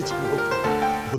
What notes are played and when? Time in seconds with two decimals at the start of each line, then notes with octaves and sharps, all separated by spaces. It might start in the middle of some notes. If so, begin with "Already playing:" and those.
Already playing: A1 G2 D3 G4 A#4 C5
0.11 F4
0.24 G4
0.38 A#4
0.51 C5
0.64 D2 D3 A4
0.82 G5